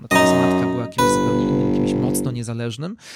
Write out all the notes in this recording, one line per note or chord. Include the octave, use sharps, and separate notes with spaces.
F#2 D#4 D#5
G1 B4